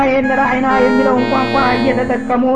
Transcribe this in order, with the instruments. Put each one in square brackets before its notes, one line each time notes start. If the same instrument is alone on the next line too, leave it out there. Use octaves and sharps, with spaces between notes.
[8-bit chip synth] A3 [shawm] G#5
[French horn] G#3 [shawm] A#4
[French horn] A#2 [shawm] D#4
[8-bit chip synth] A3 C4